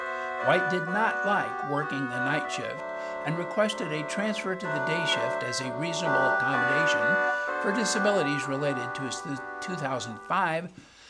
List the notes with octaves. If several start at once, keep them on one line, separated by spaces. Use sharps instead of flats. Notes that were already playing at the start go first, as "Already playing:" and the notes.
Already playing: B3 F#4 C5 E5
B4 D5
B3 F#4 B4 D5
G4
B3 F#4
B4 D5
E5
D5
C5 E5
F#3 A3 D4
F#3 A3 D4
F#3 A3 D4 B4 D5
C5 E5
F#3 A3 D4
G4 B4
B3 D4 F#4 B4 D5
B4 D5
B3 D4 F#4 A4 C5
G4 B4
B3 D4 F#4
B3 D4 F#4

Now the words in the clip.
White did not like working the night shift and requested a transfer to the day shift as a reasonable accommodation for disabilities related to his 2005